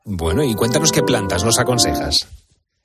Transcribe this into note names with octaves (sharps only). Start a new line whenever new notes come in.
C3 E3 B3 G4 B4
C3 F3 A3 G4 B4
D3 F3 C4 G4 B4
A2 E3 A3 C4 F4 A4
C3 E3 A3 C4 D4 F4